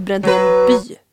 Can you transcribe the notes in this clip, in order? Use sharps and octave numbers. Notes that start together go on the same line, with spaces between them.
F#3 B4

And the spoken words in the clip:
bränt ner en by